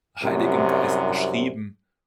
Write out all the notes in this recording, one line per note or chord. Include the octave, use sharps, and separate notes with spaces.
C2 F#2 C3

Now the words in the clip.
Heiligem Geist beschrieben